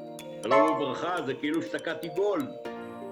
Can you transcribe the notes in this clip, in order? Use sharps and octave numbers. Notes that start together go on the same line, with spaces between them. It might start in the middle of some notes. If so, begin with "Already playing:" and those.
C#5 E5 A5 C6 C#6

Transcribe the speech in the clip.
שלום וברכה, זה כאילו שתקעתי גול.